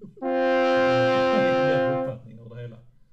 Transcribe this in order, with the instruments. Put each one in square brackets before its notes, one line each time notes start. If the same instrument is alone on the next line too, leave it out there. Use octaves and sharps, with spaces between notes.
[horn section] C4 F4